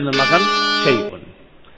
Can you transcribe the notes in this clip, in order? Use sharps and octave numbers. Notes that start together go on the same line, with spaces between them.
G#3 D4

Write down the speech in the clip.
dinamakan syai'un.